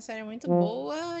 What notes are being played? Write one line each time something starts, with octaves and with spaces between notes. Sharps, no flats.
F3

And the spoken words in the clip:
série muito boa